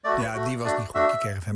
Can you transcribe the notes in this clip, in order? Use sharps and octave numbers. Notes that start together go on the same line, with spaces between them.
A3 F#4 D5
B4
A3 F#4
A3 D4 F#4 D5
A3 D4 F#4 E5